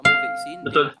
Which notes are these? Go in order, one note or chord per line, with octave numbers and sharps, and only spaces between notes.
F5